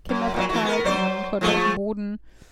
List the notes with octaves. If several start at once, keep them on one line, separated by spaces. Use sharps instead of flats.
F#2
A#2 C#3 F#3
E3 A3 F#4
B3 A#4
F#3 C5 D5
F3 A3 G#4